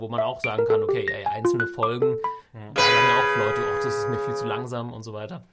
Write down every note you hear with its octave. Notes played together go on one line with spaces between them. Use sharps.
E5
D7
A#4
A4
G4
A#6
G#5
F4
F#6
D6
A4
B5
C#3 B4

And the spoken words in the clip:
wo man auch sagen kann, okay, ey, einzelne Folgen, da sagen ja auch Leute, ach, das ist mir viel zu langsam und so weiter.